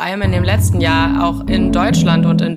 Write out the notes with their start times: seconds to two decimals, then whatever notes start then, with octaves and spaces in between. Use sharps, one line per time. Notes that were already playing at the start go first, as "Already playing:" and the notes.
0.24 F#2 A2
0.76 G#1 C#4
1.47 F1 A3 C4 C#4
1.90 E3 F#3 G#3 B3